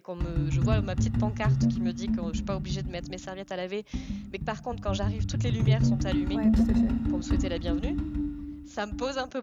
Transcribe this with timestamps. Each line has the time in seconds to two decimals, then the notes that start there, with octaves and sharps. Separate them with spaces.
0.20 D#3
0.36 D3
0.52 C3
0.61 A#2
0.72 G2
0.98 A2
1.14 A#2
1.45 C3
1.60 A#3
1.75 A#3
2.08 A3
2.23 G3
2.33 G3
2.38 F3
2.50 D3
2.53 D#3
2.69 D3
2.85 C4
3.01 D4
3.94 C4
4.09 G3
4.41 D#3
4.72 G2
4.87 G2
5.03 G2
5.19 G2
5.33 A2
5.46 C3
5.49 A#2
5.60 A#2
5.65 C3
5.80 A#3
6.00 D#4
6.12 D4
6.27 D4
6.43 A3
6.54 C4
6.58 A#3
6.69 A3
6.74 A#3
6.89 C4
7.05 D4
7.31 D4
7.36 C4
7.68 D4
7.83 D4
7.98 D#4
8.14 D4
8.92 D4